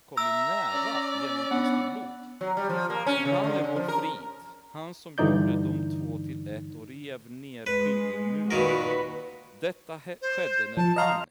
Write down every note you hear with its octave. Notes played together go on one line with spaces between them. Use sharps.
E5 A#5 E6
C#4 D5
B3 D4 F#5
F#3
G3
F3
A#3
C#4
C#3
D3
C#3
F3
A#4
G2 D3 E3 D#4 D5 G6
G#3 B4
A#2 D#3 F#4 A#4 B4
C5
F3 A5
D#5 F5 A#5 C6